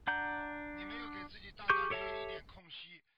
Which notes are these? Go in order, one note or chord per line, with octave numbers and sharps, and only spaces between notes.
D4 F#5 A#5 G6
G4 G#4 C#6 D6 G6
G4 A4 C#5 E5 A5